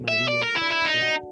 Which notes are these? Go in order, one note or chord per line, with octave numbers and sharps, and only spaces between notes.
E5
D5
A#4
E4
E4
D#4